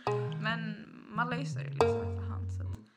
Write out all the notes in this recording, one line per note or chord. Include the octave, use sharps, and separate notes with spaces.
B2 G#3
D#3
E3
E3
E3
D#3
B2
C#3
F#2 A#3
G#2
F#2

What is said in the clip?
men man löser det liksom efterhand. Så att Mm.